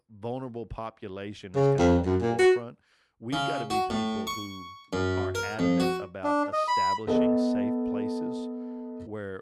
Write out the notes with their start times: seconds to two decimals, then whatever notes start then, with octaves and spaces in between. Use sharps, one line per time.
1.55 C#3
1.79 F2
2.06 F#2
2.21 A#2
2.39 F#4
3.33 C#3
3.70 F#4
3.90 A2
4.27 C#6
4.93 F#2
5.35 A#4
5.59 F2
5.80 F#4
6.24 D4
6.53 D#5
6.68 B5
7.07 B3 A4 D#5